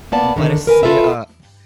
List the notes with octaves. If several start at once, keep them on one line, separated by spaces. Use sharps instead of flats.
A#3 B3 D5 A5
D3 D#3
A#4 B4 G#5
F4 A4 B4 E5